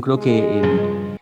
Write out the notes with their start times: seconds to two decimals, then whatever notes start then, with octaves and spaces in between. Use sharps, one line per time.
0.15 G#3
0.63 G2 C#3 F3